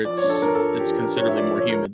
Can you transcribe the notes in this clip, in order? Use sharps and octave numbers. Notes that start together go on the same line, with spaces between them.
F3 D5
C#5
G2
A4
G2 A#4
A4
F3
F3 G4
G2 A#4
G2 C#5
E5
F3 D5
D2 C#5
A#4